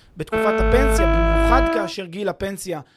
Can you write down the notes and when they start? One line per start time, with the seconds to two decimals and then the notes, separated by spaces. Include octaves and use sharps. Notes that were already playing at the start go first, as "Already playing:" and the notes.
0.33 A3
0.59 G#1
0.99 E4